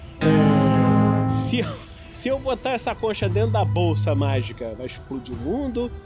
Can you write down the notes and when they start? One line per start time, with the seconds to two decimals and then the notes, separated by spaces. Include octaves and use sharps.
0.21 A1 D#3 G#3 C4
3.22 G#2